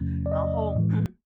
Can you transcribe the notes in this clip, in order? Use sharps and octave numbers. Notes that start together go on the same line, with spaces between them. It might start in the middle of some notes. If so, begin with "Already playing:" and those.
Already playing: E2 C3 F3 A3 C#4
D5
D#5
A2 E3 G#3